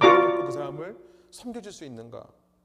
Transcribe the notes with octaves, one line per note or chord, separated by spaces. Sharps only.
F4 F#4 D5 A#5 D6